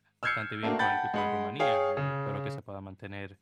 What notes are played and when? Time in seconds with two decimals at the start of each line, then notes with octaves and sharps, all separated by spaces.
0.23 E6 F6 G6 G#6 C7 C#7
0.63 A3 A#3 D4 F#4
0.79 F#5 G5 A5 B5 G6 A6
1.14 G#3 F#5 B5
1.60 G#4 C#5 F5 G5
1.97 C#3